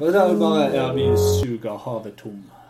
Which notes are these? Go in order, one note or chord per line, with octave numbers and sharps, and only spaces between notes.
G#3
E2
F#2 G#4